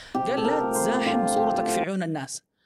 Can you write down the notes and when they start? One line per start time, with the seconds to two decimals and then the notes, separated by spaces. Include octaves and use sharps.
0.15 C3 G4
0.37 A4
0.45 A#4
0.60 F3 A3
0.75 C5
1.06 D3 F4
1.37 G4
1.52 F3 A3
1.67 F4